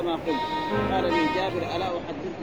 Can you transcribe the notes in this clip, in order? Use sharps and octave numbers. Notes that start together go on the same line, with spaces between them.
D#4
C2 A#2 G#3 C4
D#4
A#1 G#2 D#3 F4